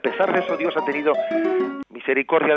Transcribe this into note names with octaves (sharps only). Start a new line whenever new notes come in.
A#4
F5
C#5
C#5
D5
A#5
D5
E5
E4
F#4
C#4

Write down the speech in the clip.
pesar de eso Dios ha tenido misericordia